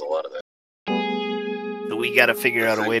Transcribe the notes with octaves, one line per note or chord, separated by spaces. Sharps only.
G3 A3 B3 G#4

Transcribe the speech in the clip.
a lot of that. So we got to figure The out a way